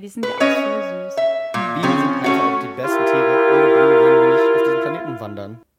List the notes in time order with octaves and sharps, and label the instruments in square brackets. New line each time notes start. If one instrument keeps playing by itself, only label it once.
[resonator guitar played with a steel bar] B4
C#4 C#5 D#5
E5
A#2
C#3 F3 C4 C#4
A3 C#4 F#4
[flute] E4 [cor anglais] F4 [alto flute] G4 [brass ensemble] A#4